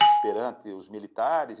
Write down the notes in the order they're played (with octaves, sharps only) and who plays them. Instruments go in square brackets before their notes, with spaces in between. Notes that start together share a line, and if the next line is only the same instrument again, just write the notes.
[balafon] G#5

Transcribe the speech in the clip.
perante os militares.